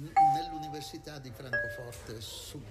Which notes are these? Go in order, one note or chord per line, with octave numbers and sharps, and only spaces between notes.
G5
D5